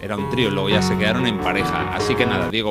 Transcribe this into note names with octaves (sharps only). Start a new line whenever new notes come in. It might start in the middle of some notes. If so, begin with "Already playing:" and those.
C#3
C#3
F#2 F#3
F#2 F#3
D2 D3
E2 E3
F#2 F#3
G#2 G#3
B2 B3